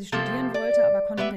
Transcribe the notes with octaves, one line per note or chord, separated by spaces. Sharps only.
C3 F3 A#3 G4 A4
D5
B3 G4 B4 D#5 E5